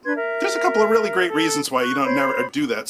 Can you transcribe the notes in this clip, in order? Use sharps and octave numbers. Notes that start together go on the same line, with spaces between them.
D4 B4 C6 G#6
A#4 E5
A4
C#6 F#6
C5 C#5 B5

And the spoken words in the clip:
there's a couple of really great reasons why you don't never do that.